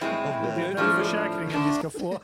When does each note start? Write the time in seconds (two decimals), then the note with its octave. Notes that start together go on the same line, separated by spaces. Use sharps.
0.01 A2 G#3 C4 E4
0.77 A2 F3 A3 D4
1.53 D3 A3 D4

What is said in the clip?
Of Det the är nu den försäkringen vi ska få.